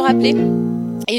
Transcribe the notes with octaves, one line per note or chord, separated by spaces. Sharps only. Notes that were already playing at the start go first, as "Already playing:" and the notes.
Already playing: F4
A#2
G#4
F3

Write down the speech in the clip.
rappelais. Et